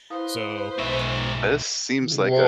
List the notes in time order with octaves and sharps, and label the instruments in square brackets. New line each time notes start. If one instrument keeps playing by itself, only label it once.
[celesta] E4 F5 D#6 [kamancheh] B4 C5
[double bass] B1 [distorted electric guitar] G#2 E5 [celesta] C#6